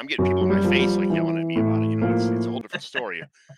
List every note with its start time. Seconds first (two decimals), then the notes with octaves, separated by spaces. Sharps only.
0.19 F#2 F#3
0.41 F#3
0.50 G3
0.64 F3
0.79 G3
1.10 E3
1.56 A2
2.01 F3 A#3